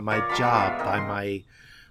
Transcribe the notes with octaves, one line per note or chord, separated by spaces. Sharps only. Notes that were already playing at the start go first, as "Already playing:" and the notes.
F4 A#4 C#5 D5
G3 F4 A5 B5
B3 F4 G4
G#2 E5 F5
C4 D#4 A#4
C6